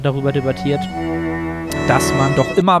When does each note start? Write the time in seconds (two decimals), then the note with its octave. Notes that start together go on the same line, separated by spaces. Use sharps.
0.14 F#2 F#3 F#5
0.91 E2 E3
1.68 E2 D3 F#3 E5